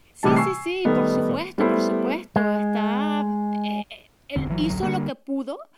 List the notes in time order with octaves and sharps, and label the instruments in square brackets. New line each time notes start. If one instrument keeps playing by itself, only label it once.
[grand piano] A2 C3 E3 G3 D#4 A5
G#5 C#6 E6 C7
D#3 G3 A3 B3 D#4
G3 A3 B3 E4 C5
[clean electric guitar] G#3
[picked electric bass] D#1 E2 D3 C4
G1 E3 F#3
A1 D2 F#3
D3 E3 G3 A#3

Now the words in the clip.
Sí, sí, sí, por supuesto, por supuesto. Está. eh, eh, él hizo lo que pudo,